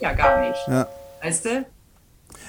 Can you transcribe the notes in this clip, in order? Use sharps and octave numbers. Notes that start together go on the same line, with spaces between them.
C#5 F5 A5 D6 E6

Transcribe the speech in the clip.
ja gar nicht. Ja. Weißt du?